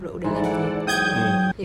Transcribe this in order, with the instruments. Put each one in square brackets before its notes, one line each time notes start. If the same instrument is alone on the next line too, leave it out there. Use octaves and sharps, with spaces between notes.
[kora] G#2 E3 [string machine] A4 D5 F#5
[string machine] F#3 [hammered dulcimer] G5 [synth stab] D#6 G6 G#6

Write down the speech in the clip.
rượu để làm gì ừ.